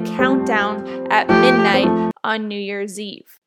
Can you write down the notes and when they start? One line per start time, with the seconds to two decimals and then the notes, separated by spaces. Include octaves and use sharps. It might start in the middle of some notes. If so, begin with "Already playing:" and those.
Already playing: F3 A3
0.19 G3 C4
1.28 F3 A3 G4
1.74 C4
1.83 F3 A3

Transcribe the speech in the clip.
countdown at midnight on New Year's Eve.